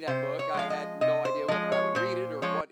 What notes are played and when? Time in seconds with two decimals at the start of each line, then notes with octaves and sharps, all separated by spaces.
0.07 C3 C5
0.39 C#5
0.54 F3 G#3 F5
0.70 D#5
1.01 C3 D#5
1.25 C5
1.48 F3 G#3 D#5
1.72 C#5
1.95 A#2 C5
2.42 F3 G#3 C#5